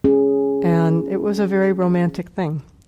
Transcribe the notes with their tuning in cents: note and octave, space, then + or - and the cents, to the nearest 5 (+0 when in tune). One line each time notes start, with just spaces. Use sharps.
C#4 +0 G#4 +0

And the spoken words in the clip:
And it was a very romantic thing.